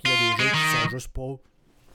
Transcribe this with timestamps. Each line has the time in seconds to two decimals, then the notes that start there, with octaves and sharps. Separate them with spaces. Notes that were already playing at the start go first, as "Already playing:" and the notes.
0.06 F4
0.40 G#3
0.54 D#3